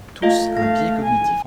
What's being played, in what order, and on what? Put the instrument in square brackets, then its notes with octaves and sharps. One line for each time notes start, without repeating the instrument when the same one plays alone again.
[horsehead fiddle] A3 [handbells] F4 D#5 F5
[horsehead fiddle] A3 F5 [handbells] A#6
[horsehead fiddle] G#5